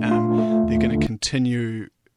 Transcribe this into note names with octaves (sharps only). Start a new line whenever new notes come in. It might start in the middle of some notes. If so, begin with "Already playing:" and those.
Already playing: A#2 A3 D4
F4
A3
D#2
D3